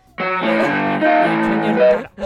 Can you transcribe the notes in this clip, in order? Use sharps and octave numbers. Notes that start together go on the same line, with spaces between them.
F#3
A2 C#4
D3 G3
D#4 F4
A2 E3
B4 D#5